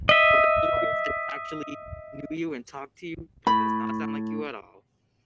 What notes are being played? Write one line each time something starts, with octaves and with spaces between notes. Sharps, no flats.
D#5 E5
A2 B5